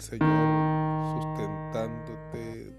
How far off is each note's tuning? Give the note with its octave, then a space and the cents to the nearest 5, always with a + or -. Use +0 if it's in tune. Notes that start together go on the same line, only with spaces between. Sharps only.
D#3 +0